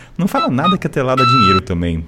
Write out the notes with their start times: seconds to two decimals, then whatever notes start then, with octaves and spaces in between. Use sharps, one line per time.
0.37 E6
0.64 D#6
1.17 E6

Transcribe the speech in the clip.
não fala nada que é atrelado a dinheiro também.